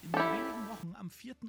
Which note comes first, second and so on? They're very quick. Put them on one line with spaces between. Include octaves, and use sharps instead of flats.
A4 G4 E4